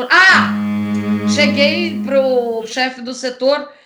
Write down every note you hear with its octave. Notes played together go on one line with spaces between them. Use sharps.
G#2 G#3